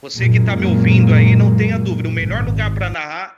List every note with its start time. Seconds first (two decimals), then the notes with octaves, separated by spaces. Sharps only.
0.16 F#2 A#2 G#3 A#3
2.18 G#1